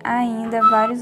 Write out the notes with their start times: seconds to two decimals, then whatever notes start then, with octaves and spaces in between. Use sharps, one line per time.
0.61 E6